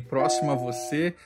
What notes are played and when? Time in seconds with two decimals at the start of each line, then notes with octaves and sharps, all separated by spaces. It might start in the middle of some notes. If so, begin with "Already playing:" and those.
0.19 F4 D#5 F#5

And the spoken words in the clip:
próximo a você